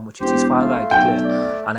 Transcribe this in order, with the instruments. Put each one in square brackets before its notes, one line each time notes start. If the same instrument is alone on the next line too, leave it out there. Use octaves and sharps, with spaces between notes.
[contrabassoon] E1 [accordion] G4 C5
[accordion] A3 [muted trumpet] F4
[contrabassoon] B1 [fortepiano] G5
[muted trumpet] D5